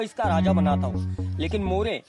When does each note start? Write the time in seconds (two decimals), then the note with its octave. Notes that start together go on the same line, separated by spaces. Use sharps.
0.24 F#2 F#3
0.48 F#2
0.71 F#2
0.94 F#2
1.18 F#2
1.41 E2
1.66 E2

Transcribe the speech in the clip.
इसका राजा बनाता हूँ। लेकिन मोरे,